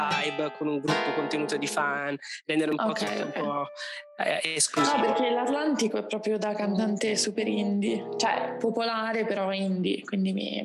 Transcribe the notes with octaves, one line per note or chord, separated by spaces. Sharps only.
G#4 E5 G5 A5
G#3 A3 B3 F4 G#4 A#4
D5
A#3 E4 A4 E5 G#5
F#3 G3
G2 A#2 D3 G3 B3 A4
G2 D#3 G3 A#3
B2 E3 A#3 F4 G#4
C#3 F3 B3 B4 C5